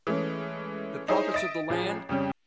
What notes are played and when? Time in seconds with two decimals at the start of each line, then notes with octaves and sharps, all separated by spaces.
0.07 E3 G#3 A3 C#4
1.08 D#4 E4 G#4 C5 C#5
1.34 D#5 E5 A6 D7
1.70 A1 F3 G#4
2.09 F2 C#3 G3 C#4